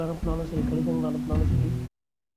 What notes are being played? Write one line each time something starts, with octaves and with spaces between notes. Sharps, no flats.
E4
D3 B3
F2 E3
B2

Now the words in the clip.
அனுப்பினாலும் சரி கடிதங்கள் அனுப்பினாலும் சரி